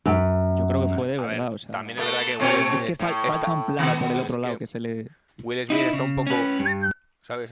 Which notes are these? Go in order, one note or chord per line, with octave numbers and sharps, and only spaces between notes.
F#2
A3 A#3
B2 C4 C#5
A2
D#3 B3
D#4 E4
C#3
C#4 B4
G2